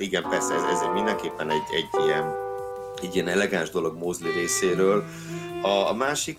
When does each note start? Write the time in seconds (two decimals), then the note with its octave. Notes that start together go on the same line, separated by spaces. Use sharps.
0.24 F#3 A#3 B3 C#4
0.50 F4 A4 D5 D#5
0.63 B4 A5
0.82 F3 D5 D#5
1.05 A#3 C5
1.50 A#5
1.94 G4 B4
4.23 G4
4.67 E3
5.31 F4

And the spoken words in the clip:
igen, persze ez, ez mindenképpen egy, egy, ilyen, egy ilyen elegáns dolog Mózli részéről, a, a másik